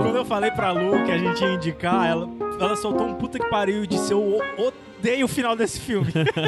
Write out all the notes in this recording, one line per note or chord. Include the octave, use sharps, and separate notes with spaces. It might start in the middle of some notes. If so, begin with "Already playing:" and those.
Already playing: G#3 C4 D#4 F#4
F#5
F5
D#5
A#3 C#4 F#4 C#5
C#5
A#4
C5
A#3 F4
G#4
G#4
C4 F4
A#4
G#3 C#4 F#4
C#5